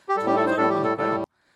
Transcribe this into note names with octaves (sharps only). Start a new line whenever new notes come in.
G4
A2 G3 A4
G4
A4
C5
A2 G3 A4
G4
A4
A2 G3 A4